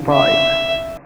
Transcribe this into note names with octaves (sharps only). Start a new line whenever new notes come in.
E5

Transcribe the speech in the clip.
طائفة